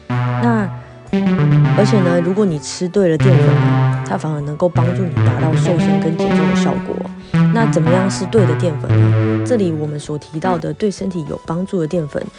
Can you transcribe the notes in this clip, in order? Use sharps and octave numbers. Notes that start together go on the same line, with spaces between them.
B2
G3
F#3
D3
D3
C3
C3
D3
C3
B2
A2
B2
C3
D3
E3
G3
G3
F#3
E3
D3
B2
B2
A2
B2